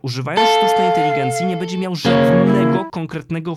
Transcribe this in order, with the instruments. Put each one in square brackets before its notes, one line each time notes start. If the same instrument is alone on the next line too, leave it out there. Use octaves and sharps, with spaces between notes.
[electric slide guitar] A4 [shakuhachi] F5
[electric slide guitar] C#3 A#3 [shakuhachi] C#5
[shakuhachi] E4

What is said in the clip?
używając sztucznej inteligencji, nie będzie miał żadnego konkretnego